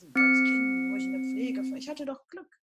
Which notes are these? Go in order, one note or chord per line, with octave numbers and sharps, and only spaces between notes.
C4 C#7